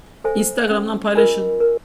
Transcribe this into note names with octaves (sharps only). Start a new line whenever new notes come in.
A4 C5 E5 G#5
C#4
F4 A#4 D#5 G#5
A#4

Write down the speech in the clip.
Instagram'dan paylaşın.